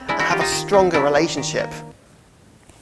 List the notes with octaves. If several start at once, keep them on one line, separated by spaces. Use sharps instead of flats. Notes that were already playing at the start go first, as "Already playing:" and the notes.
Already playing: C4
G#3 D4 E4
E4 F#4
D#3 F4 G4
D#4 F4
D#3
C4
F#3 D4 E4
D#3
D#3
A#3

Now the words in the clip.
and have a stronger relationship.